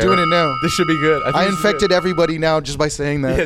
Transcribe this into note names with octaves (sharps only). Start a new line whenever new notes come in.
D#6 E6 C#7